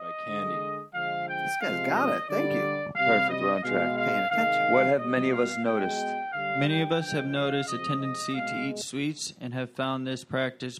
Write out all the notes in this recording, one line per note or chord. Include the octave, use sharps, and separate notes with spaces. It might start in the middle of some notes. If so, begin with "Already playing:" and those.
Already playing: D#5
D3 G#3
D3 F3 G#3 F5
G5
C3 F3 G#3 F5
D#5
D3 G3 D5
C3 G3 F5
D#5
B2 G#3 F5
F5
C3 D#3 G#3 F5
B2 G3 D#5
F5
B2 G#3 G5
D3 G3 F5
G5
D3 F3 G#3 G5
F5
C3 F3 G#3 D#5
D#5
B2 G#3 F5